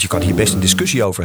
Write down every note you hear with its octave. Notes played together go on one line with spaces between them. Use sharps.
D3
F2
E2
G#2
F#2